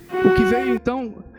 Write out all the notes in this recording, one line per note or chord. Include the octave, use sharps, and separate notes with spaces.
F#4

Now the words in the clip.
o que veio então